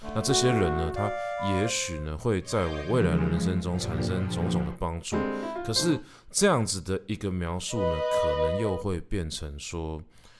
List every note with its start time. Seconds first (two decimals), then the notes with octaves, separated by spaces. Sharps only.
0.03 D3 A3
0.26 F#4
0.96 D5 F5
1.38 B5
1.62 C5
2.39 C#5 D#5 C6 D6 G6
2.80 C#3 E3 F3 G#3
3.61 G2 A#2 D3 F3 G3
5.12 D3 G3 G#3 C4
5.43 E4
5.55 F4
5.76 B1 C5
7.71 B4 D#5